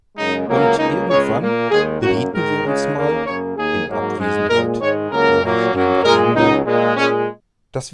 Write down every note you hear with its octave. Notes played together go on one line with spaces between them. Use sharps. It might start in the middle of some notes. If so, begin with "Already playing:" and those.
F#2 C#3 G#3 D#4
C#2 C#3 F#3 A#3
C#2 C#3 A#3 D#4
C#2 C#3 G#3 C#5
A#2 A#3
D#2 D#3 G#3 G#4
F#2 F#3 A#3 F#4
G#2 D#3 G#3 A#4
C#2 C#3 G#3
D#2 C#3 A#3
F#2 C#3 A#3 C#5
D#2 D#3 A#3 G#4
G#2 F#3 A#3
G#2 G#3
A#2 G#3 A#4
G#2 D#3 G#3 C#5
C#2 C#3 F#3 A#3 A#4
A#2 F#3 A#3
F#2 F#3 A#3
A#2 G#3 A#4
C#2 C#3 F#3 D#4
A#2 G#3
A#2 G#3 C#4